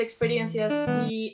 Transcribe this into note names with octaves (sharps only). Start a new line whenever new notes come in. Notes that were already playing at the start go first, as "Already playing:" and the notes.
E3
D4
D#3 G3 B3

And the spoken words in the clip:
experiencias y